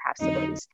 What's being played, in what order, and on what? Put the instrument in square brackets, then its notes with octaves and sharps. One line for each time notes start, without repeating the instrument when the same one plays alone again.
[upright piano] F2 D3 F#3 [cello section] D#4